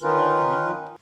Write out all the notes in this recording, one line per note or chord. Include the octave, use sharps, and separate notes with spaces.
D#3 C#4 D#4 F4 A#4 B4